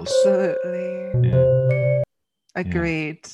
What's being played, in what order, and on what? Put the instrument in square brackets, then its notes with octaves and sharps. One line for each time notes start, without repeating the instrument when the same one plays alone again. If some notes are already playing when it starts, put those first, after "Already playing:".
[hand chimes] C5 C#5
[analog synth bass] B2
[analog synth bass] C3 [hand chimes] C5
[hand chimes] D5 C#7